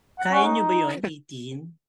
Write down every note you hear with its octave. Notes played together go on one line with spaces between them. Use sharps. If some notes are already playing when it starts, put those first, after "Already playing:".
F#5
C#4
D#4